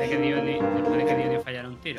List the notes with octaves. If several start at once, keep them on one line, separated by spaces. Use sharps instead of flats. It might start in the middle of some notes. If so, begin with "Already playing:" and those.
Already playing: A#3
D3
A#3
G2
A#3
A#3